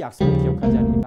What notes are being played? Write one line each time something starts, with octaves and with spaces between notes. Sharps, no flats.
D#2 C#3 F3 G3
E1 C2 A3 A#3